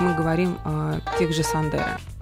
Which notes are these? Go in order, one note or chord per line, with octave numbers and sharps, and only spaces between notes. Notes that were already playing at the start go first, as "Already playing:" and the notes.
Already playing: C#3 A#3 G4
G4
A#4
A#4
F#4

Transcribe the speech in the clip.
мы говорим о тех же Сандера,